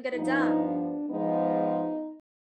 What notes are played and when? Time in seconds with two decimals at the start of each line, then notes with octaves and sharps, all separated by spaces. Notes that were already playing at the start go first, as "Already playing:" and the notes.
0.14 G2 F3 B3 D#4
0.61 D4
1.09 G#2 F3 G#3 B3 D#4